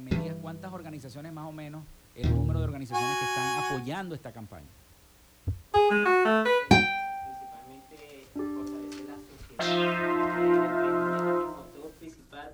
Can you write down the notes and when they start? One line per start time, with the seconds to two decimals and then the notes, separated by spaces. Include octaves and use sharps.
0.11 G2 E3
2.24 D#2 A#2
2.92 F#4 G#5
5.74 G#4
5.91 G#3
6.05 F#4
6.25 A3
6.45 B4
6.71 G5
8.36 D4 G4
9.59 F3 D#4 F4 C5 E5 F5